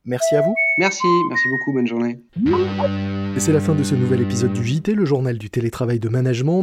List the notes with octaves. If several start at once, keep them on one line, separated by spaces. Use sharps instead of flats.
E5
C#7
C6
A#6
E2 G2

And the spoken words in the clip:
Merci à vous. Merci, merci beaucoup. Bonne journée. C'est la fin de ce nouvel épisode du JT, le journal du télétravail de management.